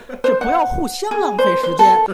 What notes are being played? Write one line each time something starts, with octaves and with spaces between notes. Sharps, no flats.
C5
F#5
G#4
C5
C5
A4